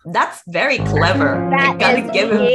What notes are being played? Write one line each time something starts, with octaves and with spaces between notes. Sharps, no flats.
G#1
C#4
F3
A#3
E5
G#3